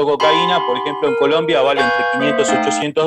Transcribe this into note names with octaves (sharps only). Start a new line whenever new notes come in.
D#4 G4 F#5 G#5 B5 C6
A#4
B4 F5 G#5 C#6 G6 G#6
A#3 C5 E5
A3 D#4 F5 G5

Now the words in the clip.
de cocaína, por ejemplo, en Colombia vale entre 500 y 800